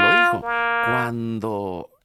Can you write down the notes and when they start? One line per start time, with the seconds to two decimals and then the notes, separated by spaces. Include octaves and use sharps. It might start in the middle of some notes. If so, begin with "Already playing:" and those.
Already playing: F4
0.43 A#3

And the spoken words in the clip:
lo dijo, cuando